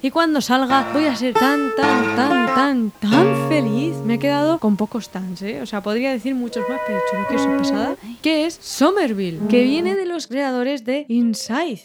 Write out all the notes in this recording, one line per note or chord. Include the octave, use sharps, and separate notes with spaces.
A2
A4
G#2
F4
C4
C#3 A#3 C#5 A5
B4 D#5
C#4
G#3 A3